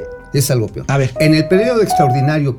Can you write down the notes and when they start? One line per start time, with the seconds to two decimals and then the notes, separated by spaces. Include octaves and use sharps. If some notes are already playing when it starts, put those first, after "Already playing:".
Already playing: B4
1.16 D#5
1.53 E5
1.90 F#5